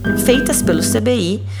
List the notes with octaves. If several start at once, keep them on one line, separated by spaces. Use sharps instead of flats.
G2 E3 G#3 B3 G6
G6
G2 E3 G#3 B3